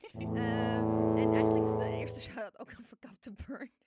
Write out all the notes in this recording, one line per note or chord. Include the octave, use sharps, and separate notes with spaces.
E2 A2